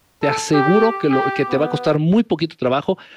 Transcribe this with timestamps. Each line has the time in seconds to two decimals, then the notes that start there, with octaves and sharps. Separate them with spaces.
0.22 A4
0.54 G4
1.11 G4
1.49 B3